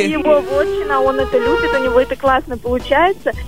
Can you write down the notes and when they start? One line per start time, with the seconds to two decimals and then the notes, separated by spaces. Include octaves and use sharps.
0.15 F#4
0.47 G4
0.77 G#4
1.39 A#4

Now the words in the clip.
Это его вотчина, он это любит, у него это классно получается.